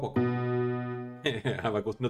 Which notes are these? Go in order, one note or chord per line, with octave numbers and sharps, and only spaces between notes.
B2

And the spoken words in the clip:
poco. no